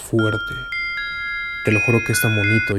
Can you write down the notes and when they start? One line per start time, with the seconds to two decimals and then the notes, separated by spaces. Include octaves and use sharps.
0.19 F6
0.72 C7
0.97 G#6
1.72 D#7
1.94 C7
2.13 F#6
2.44 C7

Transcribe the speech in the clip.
fuerte. Te lo juro que es tan bonito